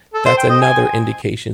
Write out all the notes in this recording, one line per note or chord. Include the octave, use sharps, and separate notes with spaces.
A4
C5
G5
D#5
G#5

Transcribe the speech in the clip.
that's another indication.